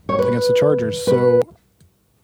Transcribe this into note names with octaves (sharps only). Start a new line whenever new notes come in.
C#5
B4
B4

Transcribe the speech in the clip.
against the Chargers. So